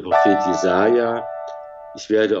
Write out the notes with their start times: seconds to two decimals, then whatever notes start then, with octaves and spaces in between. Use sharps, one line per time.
0.11 D5 E5 F#5 A5 D6 A6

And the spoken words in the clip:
Prophet Jesaja. Ich werde